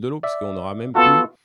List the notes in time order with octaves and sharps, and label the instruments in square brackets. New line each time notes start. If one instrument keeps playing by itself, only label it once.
[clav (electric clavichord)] D5 E5
[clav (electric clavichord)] B3 F4 F#4 [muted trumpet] A4